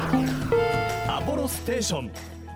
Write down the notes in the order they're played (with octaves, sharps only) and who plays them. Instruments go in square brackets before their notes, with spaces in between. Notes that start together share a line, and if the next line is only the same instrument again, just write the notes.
[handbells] C4
[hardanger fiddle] A4 F5 [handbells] A#4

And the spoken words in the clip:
Apollo Station